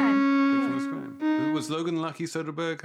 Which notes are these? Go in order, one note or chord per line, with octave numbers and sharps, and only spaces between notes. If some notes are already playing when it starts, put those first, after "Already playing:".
Already playing: C#4
D#4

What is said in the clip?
crime. victimless crime. Was Logan Lucky Soderbergh?